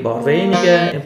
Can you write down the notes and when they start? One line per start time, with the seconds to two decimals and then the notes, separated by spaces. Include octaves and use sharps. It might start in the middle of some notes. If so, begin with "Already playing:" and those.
0.17 A#3
0.53 F3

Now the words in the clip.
paar wenigen